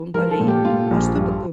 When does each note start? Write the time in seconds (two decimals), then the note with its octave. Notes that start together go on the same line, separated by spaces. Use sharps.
0.14 F3 A#4
0.31 A4
0.40 A#2
0.48 G4
0.65 A#2 F4
0.91 A#1
1.15 G2